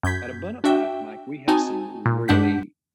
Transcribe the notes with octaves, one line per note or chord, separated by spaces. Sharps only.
F#2 G6 G#6 B6
D4 F#4 E5 G5
C4 D#4 F#4 G#5 A5
A#2
G2 G#3 D4 F#5 G6 B6